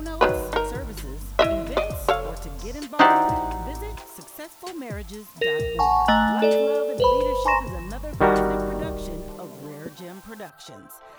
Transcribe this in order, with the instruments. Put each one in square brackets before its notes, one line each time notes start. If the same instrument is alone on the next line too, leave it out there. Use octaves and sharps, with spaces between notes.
[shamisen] D#3 F#3 B4
D#4 A#4
E4 D#5 E5
D5 D#5
A4 C#5 F5
[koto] D#4 E4 F#4 G4 C5 D5
[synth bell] A#4 A#6 F7
F#5 G#5 A5 C#6
A3 D#5 G#5 A#5 F#6 F#7
A4 D5
B4 C5 B5
G#5 A#5 C6 C#6 A#6 E7
[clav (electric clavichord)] D#3 G3 F#4 A#4